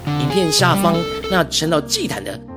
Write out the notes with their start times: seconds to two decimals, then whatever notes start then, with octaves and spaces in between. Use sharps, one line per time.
0.07 D3
0.30 G#4
0.59 C3
0.73 G3
0.94 A4
1.24 A4